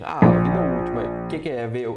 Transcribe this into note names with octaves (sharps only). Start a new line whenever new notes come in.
A#1